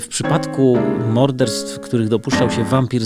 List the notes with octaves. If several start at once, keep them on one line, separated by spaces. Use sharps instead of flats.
D#3 C4 C#5 G#6
C3 G#3 A#3 D4 E4
G#3 C#4
G1 F2 G#2 D5 A#6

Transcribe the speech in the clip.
w, przypadku morderstw, których dopuszczał się wampir